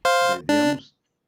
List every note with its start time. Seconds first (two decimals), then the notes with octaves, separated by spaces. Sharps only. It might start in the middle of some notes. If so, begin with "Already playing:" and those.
0.05 C5 F5
0.49 D4